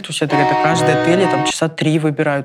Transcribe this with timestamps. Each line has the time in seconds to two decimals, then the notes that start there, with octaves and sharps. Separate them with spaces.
0.29 D#4 F#4
0.74 B2 B3 D#4
1.19 D#4 F#4